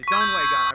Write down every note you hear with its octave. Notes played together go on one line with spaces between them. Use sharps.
C#6 E6 G6 G#6 B6